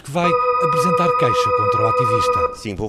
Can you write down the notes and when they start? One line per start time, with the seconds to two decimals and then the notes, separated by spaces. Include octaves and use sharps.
0.24 B4 D#6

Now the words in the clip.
que vai apresentar queixa contra o ativista. Sim, vou